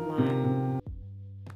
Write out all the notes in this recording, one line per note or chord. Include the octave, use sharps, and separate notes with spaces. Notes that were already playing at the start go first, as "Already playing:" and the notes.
Already playing: D#3 F3 A#4
C3
C3